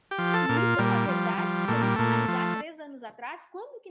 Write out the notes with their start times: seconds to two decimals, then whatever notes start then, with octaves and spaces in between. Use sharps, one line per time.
0.11 G4
0.18 F3
0.33 A4
0.49 A#2
0.57 F4
0.78 A#2 G3
1.08 F3
1.38 F3
1.68 A#2 A3
1.82 G3
1.96 A#2 A3
2.28 F3